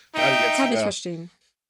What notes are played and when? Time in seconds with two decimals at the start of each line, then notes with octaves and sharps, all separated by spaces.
0.15 D#4 E5 G5